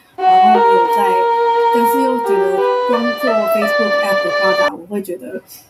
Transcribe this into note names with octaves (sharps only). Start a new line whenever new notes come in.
F#4
A#4
A#4
G4
B4
D5
E5
D5
D5